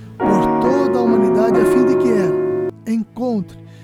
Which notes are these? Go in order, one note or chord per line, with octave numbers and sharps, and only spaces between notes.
D#3 A#3 C#4 F#4 A#4
F#3 C#4 F4 A#4
C3 F#3 A#3
D#3 F#3 C#4 F4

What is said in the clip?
por toda a humanidade a fim de que ela encontre